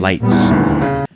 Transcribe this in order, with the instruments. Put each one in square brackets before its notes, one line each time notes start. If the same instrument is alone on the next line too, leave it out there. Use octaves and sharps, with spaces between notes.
[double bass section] A#2 G3 B3
[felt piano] E2 E3
D#2 D#3
D2 D3
C#3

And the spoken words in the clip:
lights or